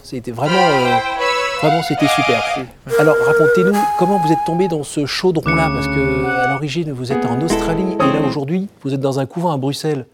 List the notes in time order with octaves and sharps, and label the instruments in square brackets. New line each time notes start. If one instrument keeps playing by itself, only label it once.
[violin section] F4 G4 C5 G5 B5 F6
E4 C5 G5
B4 C#5 B5 E6
F5 F#5
D#5 F5 F#5 G#5 D6
[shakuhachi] A#4
G#5
[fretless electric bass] D2 [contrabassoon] C#3 [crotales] D6 F#6 C#7
[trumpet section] F#5
[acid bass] A#3 [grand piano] B3 G#4
[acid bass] D#1 [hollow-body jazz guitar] G#3 E4 A4
[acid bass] E3 [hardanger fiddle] C4 [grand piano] C#5 D#6